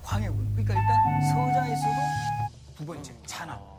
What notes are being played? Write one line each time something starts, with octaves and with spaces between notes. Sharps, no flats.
G#1 G#2
A5
D3 A#3 C4 F#5
G#5
A2